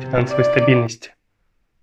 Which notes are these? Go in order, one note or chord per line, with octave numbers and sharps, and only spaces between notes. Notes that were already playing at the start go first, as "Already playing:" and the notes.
Already playing: C3
D5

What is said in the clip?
финансовой стабильности.